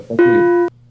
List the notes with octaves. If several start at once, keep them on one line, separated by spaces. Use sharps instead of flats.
F4